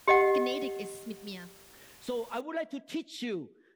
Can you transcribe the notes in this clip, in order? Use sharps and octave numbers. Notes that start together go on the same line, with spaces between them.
G4 D#5 F#5